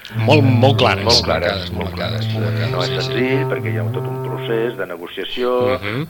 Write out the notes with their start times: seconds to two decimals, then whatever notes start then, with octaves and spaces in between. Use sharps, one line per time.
0.12 A2
0.75 G2
1.07 E2
1.39 F2
2.03 A2
2.66 C3
3.29 C3
3.60 A2
3.92 C3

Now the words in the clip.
Molt, molt clares. Molt clares, molt, clares. Molt marcades, eh, no és sí, senzill, sí. perquè hi ha tot un procés de negociació, uh -huh.